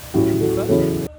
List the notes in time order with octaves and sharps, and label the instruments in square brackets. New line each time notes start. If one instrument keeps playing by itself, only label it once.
[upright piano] A2 F#3 C#4 E4 G4
F#4 A4
E2 C#3 F#3 C#4 E4 A4 C#5